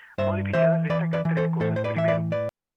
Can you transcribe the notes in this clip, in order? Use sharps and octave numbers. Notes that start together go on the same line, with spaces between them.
G2 C5 E5
E3 C5 E5
E3 B4 D5
B4 D5
E3
A4 C5
A2 A4 C5
C5
B4 D5
E3 E5
B4 D5
B4 D5